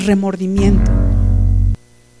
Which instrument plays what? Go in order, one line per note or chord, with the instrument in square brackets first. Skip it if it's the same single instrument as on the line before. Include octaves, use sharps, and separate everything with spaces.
[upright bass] F#1 A2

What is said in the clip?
remordimiento.